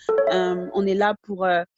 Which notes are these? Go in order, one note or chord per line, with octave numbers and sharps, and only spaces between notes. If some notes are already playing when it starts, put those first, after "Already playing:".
A4
C#5
E5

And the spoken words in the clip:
on est là pour